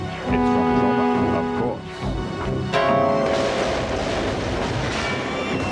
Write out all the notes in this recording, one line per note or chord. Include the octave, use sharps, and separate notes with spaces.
B3 G#4
C#3 C4 E4 C#5